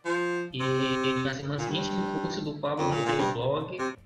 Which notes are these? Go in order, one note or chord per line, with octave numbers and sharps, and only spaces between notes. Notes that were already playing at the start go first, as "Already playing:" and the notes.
F3
C3
A#2
G2
F2
A#2
A#2
G2
C3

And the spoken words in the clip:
E na semana seguinte do curso do Pablo montei o blog,